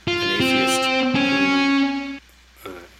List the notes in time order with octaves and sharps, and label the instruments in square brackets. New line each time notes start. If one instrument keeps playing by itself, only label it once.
[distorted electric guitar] F4
C4
C#4